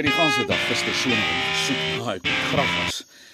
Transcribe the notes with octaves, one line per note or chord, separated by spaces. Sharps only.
G#4
D4 F4
G4 D#5
D3 C4
F2 E4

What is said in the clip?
het die ganse dag gister so na hom gesoek na ek by die graf was